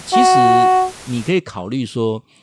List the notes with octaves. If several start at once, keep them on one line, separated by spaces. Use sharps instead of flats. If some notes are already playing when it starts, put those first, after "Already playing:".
F#4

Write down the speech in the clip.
其实你可以考虑说，